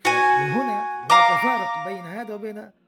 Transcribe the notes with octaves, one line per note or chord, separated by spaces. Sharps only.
F#4 G#5
F5 A#5 D6